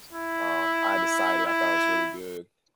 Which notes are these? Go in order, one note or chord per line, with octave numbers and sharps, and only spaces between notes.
E4
E4